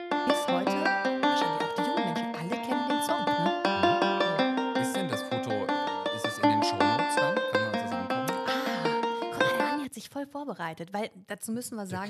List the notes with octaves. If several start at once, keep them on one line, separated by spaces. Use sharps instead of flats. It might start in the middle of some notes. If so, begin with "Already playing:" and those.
Already playing: F4
D4
D5
C4
G3
G4
C4
D4
A#4
A#4
D4
A#3
A#3
A#3
A#3
D4
D4
D4
D4
F4
G3
F4
G3
D5
C4
A#4
C4
C4
D5
C4
C4
D4
A#4
D5
D5
D4
F4
D4
D4
C5
C5
C5
A#3
C4
C4
A#4
C4
A#3
A#4
A#4
F4
C5
D4